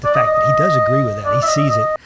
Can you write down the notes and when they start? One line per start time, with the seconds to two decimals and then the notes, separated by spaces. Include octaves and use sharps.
0.05 D5
0.15 D#5
0.26 D#5
1.25 D5
1.43 E5
1.47 D#5
1.69 D#5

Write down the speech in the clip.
the fact that he does agree with that. He sees it.